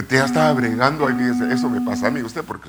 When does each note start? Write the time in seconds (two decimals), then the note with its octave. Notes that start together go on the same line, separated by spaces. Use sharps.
0.17 B3
1.00 B3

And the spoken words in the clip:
usted ya estaba bregando, ahí dice, eso me pasa a mí, usted, porque